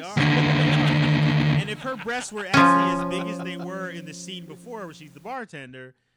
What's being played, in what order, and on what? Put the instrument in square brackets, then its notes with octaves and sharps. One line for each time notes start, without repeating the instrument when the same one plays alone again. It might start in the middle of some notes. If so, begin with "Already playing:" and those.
[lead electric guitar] D#2 D3
[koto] F3 C#4